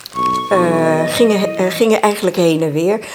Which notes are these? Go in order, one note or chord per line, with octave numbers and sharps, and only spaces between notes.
B1 C#6
B1
D#5
E3